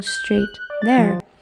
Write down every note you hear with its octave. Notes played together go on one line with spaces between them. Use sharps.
G6
F#6
D5
A6
F3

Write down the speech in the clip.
straight there